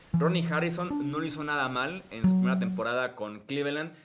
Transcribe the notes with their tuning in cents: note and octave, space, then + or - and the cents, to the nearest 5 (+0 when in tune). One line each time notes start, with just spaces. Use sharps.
E3 +35
D4 -15
F#3 +5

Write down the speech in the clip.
Ronnie Harrison no lo hizo nada mal en su primera temporada con Cleveland.